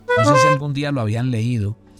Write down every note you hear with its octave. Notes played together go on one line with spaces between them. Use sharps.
B4
E5
D4
C5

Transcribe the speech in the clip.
No sé si algún día lo habían leído